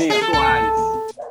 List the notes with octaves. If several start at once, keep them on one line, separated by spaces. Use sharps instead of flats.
G#4
A4
A4